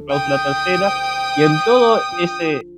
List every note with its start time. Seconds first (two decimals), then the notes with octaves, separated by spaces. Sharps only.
0.11 G5 D#6